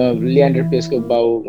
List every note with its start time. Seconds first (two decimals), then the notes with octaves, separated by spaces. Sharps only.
0.13 E3
0.54 E4
0.97 A#3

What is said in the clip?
लियान्डर पेसको बाउ